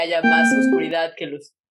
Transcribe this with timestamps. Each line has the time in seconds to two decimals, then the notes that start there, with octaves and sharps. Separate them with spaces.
0.24 A#3 G5
0.51 C4
0.72 G4